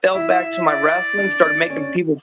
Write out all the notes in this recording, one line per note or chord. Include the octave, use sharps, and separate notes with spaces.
E4 E5
D5
D4
D4
C#4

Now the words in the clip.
fell back to my wrestling, started making people